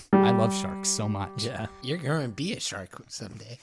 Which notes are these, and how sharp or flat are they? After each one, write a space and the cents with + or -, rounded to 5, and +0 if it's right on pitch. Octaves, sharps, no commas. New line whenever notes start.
G3 -15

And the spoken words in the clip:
I love sharks so much. Yeah. You're going to be a shark someday.